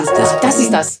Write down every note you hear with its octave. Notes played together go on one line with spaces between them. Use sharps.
F#4 A#4 C#5 D#5